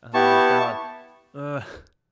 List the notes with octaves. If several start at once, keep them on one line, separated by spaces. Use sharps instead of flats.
B3 E4 G4 A5 C#6